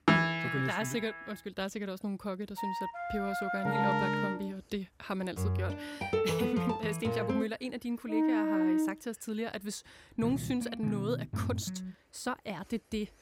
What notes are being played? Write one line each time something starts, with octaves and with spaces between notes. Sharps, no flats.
E3
A#5
F5
C#3 G#3 D4 A#4
F#2
D4
G5
A4
E3
B3
F3
A5
E3
A#2
C4
D#4
C2 A#2 D#3 F#3
A#3
B2 D#3
F#2 A2 B3 C4
F#3